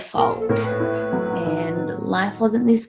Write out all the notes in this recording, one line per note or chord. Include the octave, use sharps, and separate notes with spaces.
A#1 A#4
A4
A2 A#4
B4
E4
F#3
D#3
D#3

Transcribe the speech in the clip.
fault. And life wasn't this